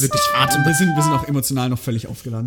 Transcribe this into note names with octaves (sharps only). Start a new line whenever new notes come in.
D5
G5
E4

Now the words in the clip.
wirklich Und wir atemberaubend. sind, wir sind auch emotional noch völlig aufgeladen.